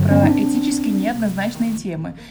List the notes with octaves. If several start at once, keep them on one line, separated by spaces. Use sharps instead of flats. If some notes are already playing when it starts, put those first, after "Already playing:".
Already playing: G2 D3 F#3
B3 C#4
D#4
C4 D4